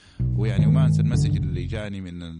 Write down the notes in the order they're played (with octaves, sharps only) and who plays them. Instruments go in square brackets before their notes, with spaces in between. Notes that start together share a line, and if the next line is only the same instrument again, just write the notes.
[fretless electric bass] B1
G2 D#3 E3 G#3
B1 G2 D3 D#3
F1